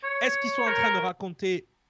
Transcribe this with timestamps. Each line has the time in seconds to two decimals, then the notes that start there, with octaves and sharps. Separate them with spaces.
0.04 C#5
0.67 A#4